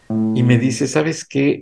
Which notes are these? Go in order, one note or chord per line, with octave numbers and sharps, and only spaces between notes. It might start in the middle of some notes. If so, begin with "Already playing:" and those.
A2